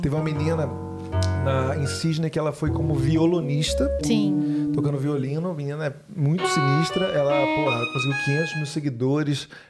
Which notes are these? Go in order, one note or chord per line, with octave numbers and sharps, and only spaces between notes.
F3
F#1
F#2
F5
F2 B2 E3 E4
C2 A2
E3 F#3
B3
C#2 C#5
D3 D#3 D4
F#4
D5
D#4
D#6
G#5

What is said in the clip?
Teve uma menina na, em Sydney que ela foi como violonista, Sim. tocando violino, a menina é muito sinistra, ela, porra, conseguiu 500 mil seguidores,